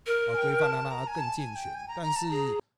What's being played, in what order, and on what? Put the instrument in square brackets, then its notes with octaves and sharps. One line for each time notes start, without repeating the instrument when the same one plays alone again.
[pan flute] A#4
[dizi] G#5
G5
A5
A#5
G#5
A5
G#5
G5
G#5
A#5
A#5
A5
[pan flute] G#4 [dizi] A#5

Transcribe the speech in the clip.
啊规范让它更健全，但是